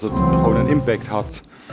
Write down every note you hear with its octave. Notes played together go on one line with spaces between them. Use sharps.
C#2 E3 F#3 A3 B3 C4
A2 C3